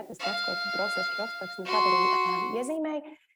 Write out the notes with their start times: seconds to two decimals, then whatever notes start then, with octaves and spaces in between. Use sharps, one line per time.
0.20 F5
1.65 F#4 C6